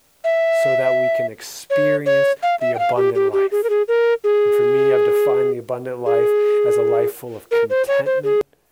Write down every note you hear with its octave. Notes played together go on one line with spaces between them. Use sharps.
E5
C#5
C#5
F5
E5
G5
F5
G4
G4
G4
G#4
A#4
G#4
A#4
G#4
G#4
A#4
C5
C#5
C5
G#4